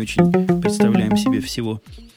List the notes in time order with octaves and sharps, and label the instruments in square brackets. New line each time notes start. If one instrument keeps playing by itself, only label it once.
[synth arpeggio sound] F3
F#3
F3
G#3
G#3
F#3
G#3
C4